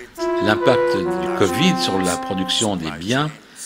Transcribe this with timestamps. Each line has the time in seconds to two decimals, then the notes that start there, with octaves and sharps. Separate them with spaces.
0.18 E4 F4
0.61 B4
1.06 F#3
1.47 C4